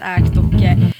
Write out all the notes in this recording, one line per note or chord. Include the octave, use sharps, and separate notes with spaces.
D#2 A2
G#1 D#2
F#1 F#2 A2 G#3
D1 A#1 F#2 C3
A2 F3